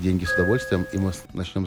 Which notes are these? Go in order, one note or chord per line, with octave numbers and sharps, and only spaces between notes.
C5 D#6 G#6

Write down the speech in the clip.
деньги с удовольствием, и мы начнем